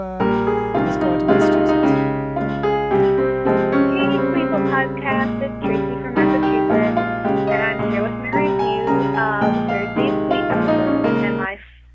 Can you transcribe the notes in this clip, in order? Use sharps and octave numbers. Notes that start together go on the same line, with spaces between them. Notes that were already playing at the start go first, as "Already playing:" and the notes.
A#2 G3 A#4
G#4
C3 D#3 G3 F4
D#4
C3 D#3 G#3 F4
D#4
F4
D#4
C#3 G#3 G4
C#3 G#3 F4
G#4
C3 G3 G4
C4
C3 F3 G#3 C4
C#4
C#3 G3 C#4
C4
C4
C#3 G3
A#2 G#3
C#3 G3
C3 D#3 G3 D#4
G4
A#2 F3 G#3 F4
F4
C#3 G#3 G4
D#5
F5
A#2 G#3
C3 G3 A#5
G#5
C#3 G3 A#5
G#5
A#2 F3 G#3 G5
F5
C3 D#3 G#3
F4
A#2 F3 G#3 F4
D#4
C#4
C#3 G#3 A#3